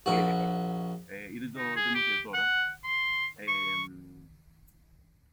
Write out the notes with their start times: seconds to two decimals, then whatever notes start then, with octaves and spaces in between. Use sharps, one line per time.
0.06 A#1 F#4
1.57 D#4
1.76 G#4
1.95 G4
2.34 F#5
2.84 C6
3.48 C#6